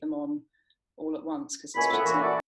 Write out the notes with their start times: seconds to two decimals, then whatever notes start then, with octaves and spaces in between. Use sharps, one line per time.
1.75 C#2 A#2 E4 C#5 G#5 B5
1.91 A2 B3 E4
2.04 A#2 E3 F#4
2.22 C#4 E4 F#4 A4 D5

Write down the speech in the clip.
them on all at once because it's just not